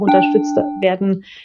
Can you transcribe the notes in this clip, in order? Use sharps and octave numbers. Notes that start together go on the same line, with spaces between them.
D4 G5